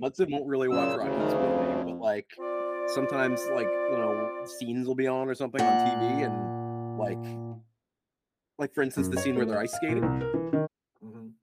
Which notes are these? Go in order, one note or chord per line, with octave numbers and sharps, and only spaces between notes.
F#2 A#2 C#3 E6
A1 D2 C#3
D#3
F2
C4 F4 D5
A#2 F#5
F#2
C#5
A3
D#5
F5
A#2
C2
A#4
E3
D#3